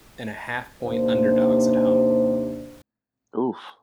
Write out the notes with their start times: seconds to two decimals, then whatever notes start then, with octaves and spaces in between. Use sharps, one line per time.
0.82 D#2 C3 A#3 D4 C5